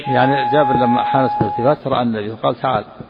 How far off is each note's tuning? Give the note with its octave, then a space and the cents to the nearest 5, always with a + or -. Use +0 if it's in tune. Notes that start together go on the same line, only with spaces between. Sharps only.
G#5 +10